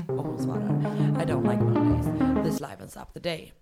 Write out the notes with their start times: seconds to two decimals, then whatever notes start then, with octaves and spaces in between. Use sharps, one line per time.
0.09 C3
0.25 D#3
0.39 C3
0.55 G#3
0.70 D3
0.85 G#3
1.00 D3
1.15 C4
1.30 A#2
1.45 G#3
1.60 A#2
1.76 D4
1.90 D#2
2.06 D#3
2.21 C4
2.36 G#3